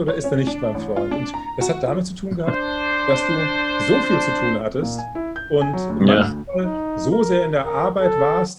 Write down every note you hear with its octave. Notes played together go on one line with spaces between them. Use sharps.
C#5
C#4
D4
A1
F4
D4
A#5
F#4
F4
D4 C5
A#2
G#5
E4
G6
G#5
F#3
D2
G#3
D2
D#4
A#4
A#4
A4